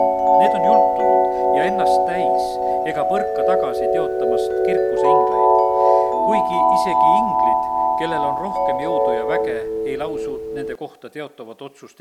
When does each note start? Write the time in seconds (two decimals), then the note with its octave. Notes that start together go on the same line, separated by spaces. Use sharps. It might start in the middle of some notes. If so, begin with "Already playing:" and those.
Already playing: A3 C#4 F#4 C#5 E5 F#5 A5
0.19 F#5
0.27 A5
0.34 C#5 F#5
0.46 B4 E5
0.64 F#5
0.72 B4 E5
0.99 F#4 B4
1.68 C#5 F#5
2.08 B4 E5
2.24 C#5
2.35 B4 E5
2.62 B4 E5
2.82 E5
2.88 B3 E4 C#5 F#5
3.16 A4 C#5
3.27 E5
3.35 C#5
3.43 F#4 B4
3.70 F#4
3.97 F#4
4.12 B4
4.23 A4
4.50 F#4 B4
4.77 A4 C#5
4.97 A5
5.04 F#5 B5
5.31 E5 A5
5.50 E5
5.59 C#5 F#5
5.85 B4 E5
6.12 B3 E4 E5 A5
6.33 F#5 B5
6.53 F#5 B5
6.73 E5 A5
6.89 A5
6.93 F#5 B5
8.55 C#5 F#5
8.74 B4
8.82 A4 C#5
9.01 B4
9.09 A4
9.36 A3 E4